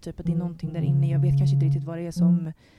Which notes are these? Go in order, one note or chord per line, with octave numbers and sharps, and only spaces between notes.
E3
D#3
C#3
C#3
F3